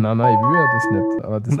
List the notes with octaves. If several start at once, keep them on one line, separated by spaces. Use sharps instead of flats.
C#5 A5
A5
C#5
C#6
C#5 A6
C#5
E4
C#5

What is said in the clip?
Nein, nein, ich will ja das nicht. Aber das Und.